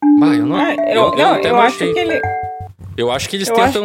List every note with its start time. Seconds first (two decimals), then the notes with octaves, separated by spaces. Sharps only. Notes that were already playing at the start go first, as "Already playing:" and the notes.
0.02 D4
0.27 A#4
0.54 C#6
0.78 E5
0.98 C6
1.35 G4
1.54 D6
1.82 A4
2.09 D5
2.23 F#5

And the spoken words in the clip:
Bah, eu não. É, eu, eu, não, eu, eu acho achei. que ele. Eu acho que eles eu tentam.